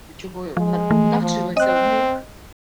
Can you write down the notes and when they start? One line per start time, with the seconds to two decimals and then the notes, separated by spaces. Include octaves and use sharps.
0.57 F3 G#3
0.91 E3 A3
1.22 F3
1.57 C4 D#5 F#6